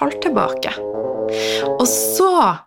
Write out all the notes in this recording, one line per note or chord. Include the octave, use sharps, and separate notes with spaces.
G#2
C3
G#2
A2
C3
A2
C#3
A2
A2